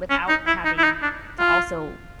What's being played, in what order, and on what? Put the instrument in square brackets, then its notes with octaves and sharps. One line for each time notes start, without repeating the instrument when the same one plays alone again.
[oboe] C#4
D#4
E4
D#4
E4
D#4
D4
F4